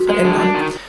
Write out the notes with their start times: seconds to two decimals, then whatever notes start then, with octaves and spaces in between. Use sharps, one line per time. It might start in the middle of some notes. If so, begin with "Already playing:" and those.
Already playing: F#4
0.09 G#3
0.24 D3
0.40 D4
0.54 D#3